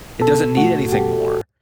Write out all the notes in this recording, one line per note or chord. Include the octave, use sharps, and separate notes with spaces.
B2 A4
A3 F#4
B2 G4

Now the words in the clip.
It doesn't need anything more.